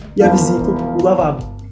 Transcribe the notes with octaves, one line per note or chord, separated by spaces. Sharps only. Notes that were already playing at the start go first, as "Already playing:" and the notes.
E1 E3 F3 F5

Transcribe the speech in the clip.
e a visita o lavabo.